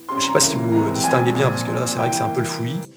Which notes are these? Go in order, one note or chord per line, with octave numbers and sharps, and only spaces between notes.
C#3 G3 C4 C6
A#5
C#3 E3 A#3
C3 E3 G#3 C4 A#5
G5
A#2 F3 G#3 C4 G#5
A#2 F3 C4
A#2 G3 C4
E3 A#3 G5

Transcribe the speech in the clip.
Je sais pas si vous euh, distinguez bien, parce que là, c'est vrai que c'est un peu le fouillis.